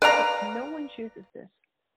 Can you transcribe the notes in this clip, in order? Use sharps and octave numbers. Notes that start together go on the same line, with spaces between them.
B4 D5 F5 A#5